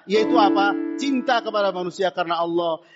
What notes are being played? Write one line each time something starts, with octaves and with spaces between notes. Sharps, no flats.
D4 E4 A4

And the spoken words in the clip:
yaitu apa? Cinta kepada manusia karena Allah.